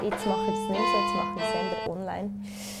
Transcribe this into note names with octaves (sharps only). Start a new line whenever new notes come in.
A4
F4 B4
A3 E5